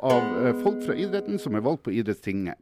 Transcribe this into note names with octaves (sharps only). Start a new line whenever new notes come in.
G#3 B3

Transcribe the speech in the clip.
av eh, folk fra idretten som er valgt på idrettstinget.